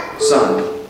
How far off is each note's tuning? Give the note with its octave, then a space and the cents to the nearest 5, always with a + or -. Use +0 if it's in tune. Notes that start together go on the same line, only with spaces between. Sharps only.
A4 -15